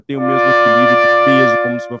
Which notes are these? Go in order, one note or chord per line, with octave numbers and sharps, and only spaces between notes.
F4 D5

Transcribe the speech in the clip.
têm o mesmo equilíbrio de peso, como você vai